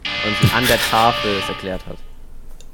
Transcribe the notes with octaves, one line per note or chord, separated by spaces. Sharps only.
D4 G#4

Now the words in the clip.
Und sie an der Tafel das erklärt hat.